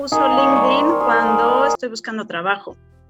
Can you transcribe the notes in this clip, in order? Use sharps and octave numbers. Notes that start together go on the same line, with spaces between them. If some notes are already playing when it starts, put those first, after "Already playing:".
D#3 G#4
A#3
C#5
G3
C#5
C5
D#3
D#3 A#4
G#4
A#3 A#4
G3 G#4
D#3